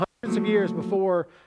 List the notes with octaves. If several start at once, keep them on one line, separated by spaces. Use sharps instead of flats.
F3 F#3 A3 A#3 E4